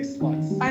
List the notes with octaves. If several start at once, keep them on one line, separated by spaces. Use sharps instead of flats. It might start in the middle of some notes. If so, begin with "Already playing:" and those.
Already playing: C#4
D#3
G3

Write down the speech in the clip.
sluts. I